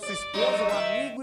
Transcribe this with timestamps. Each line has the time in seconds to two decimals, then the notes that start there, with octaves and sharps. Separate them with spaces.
0.02 D5
0.34 F#3 G3 D#4
0.69 D#3 E5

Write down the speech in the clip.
sua esposa, um amigo